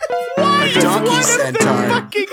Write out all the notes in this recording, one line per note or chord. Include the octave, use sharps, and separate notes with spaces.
B4 F5
A2 F#3
D3 A3 E4
A2 C3 G#3